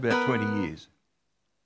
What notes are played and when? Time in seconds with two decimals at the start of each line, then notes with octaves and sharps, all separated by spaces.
0.10 B3 A#4 B4